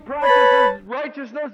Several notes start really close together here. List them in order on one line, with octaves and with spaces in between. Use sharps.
C#5 B5 A5 B4